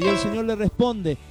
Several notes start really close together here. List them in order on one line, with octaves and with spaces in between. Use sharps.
C#5 C5 E4 E5